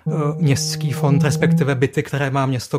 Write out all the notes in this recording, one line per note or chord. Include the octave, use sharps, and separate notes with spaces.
D#3
D#3
E3
D#3
E3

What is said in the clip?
městský fond, respektive byty, které má město